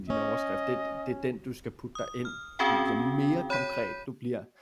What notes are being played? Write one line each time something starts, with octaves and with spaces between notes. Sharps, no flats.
C#4 D#5
D#6
F6
C4 C#4 F#4 G#4 F5 G5
C#5 B5 G6 B6 D#7